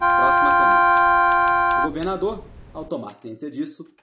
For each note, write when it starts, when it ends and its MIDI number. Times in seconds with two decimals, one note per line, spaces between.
0.01 1.85 65
0.01 1.85 79